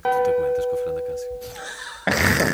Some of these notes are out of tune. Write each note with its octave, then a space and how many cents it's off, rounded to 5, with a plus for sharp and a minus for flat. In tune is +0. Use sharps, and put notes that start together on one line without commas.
B4 +0 G5 -40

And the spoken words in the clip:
que tu te aguentas com a Fernanda Cássio?